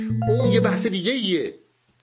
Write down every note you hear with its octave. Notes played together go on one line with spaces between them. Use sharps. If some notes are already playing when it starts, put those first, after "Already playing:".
Already playing: A3
A#2
F5
A#2
C5
F#3 B4
A3